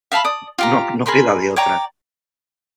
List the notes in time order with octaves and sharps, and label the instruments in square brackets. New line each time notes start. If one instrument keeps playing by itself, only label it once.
[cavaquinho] E5 F5 A5 B5
D5 D#6
F4 G4 A#5
G#4 A#4 B5 C6
C#5 D5 G5 A#5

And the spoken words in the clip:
No, no queda de otra.